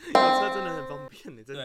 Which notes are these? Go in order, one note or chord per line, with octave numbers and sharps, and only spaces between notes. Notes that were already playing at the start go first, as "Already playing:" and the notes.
C4